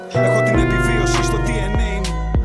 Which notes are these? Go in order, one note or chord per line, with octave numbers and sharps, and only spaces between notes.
B2 G4 E5
E4 F4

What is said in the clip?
Έχω την επιβίωση στο DNA μου